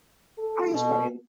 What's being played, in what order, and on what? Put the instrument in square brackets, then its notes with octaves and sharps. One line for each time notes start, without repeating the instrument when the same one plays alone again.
[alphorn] A4
[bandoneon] B2 [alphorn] A4